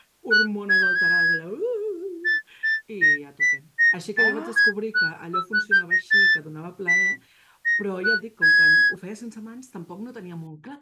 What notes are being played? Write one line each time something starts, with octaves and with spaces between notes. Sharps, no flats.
F#6
G#6
G6
G#6
A6
A6
A#6
B6
A#6
A6
G#6
F#6
E6
F#6
G6
A#6
A6
B6
A#6
F#6
G#6